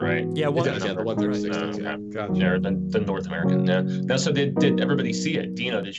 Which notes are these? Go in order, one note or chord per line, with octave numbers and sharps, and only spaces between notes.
G#2 E3 B3 F#4
A#2 G#3 D#4 G#4
E2 D#3 F#3 A#3
C#3 F#3 A#3 C#4 F#4
A#2 F#3 B3 D#4 A#4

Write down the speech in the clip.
right? yeah It one, does, yeah, the right. 136 Uh, does, yeah. okay. Gotcha. Yeah, or the, the North American. Yeah. Now, so did did everybody see it? Dino, did